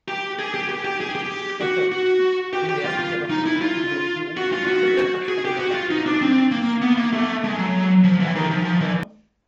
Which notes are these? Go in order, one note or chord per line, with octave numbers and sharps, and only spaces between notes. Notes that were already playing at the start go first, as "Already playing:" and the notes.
G4
G#4
G4
G4
G4
G#4
G4
F#4
F#4
G4
G4
F4
F4
D#4
E4
F4
F#4
F4
F#4
G#4
G4
F#4
F4
D#4
D4
C4
A#3
B3
A#3
A3
G#3
F#3
F3
E3
D#3
F3
F3
E3